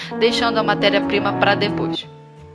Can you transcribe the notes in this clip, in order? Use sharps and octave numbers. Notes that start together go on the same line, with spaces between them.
A#3
C#4
E3
E3
C#4
F#3
B2
F#3
E3
E3